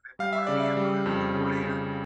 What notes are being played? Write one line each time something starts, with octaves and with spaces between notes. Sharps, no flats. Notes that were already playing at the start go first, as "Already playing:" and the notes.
G3 F5
E5
C#3 D5
E5
G3
F2
C#3
C#3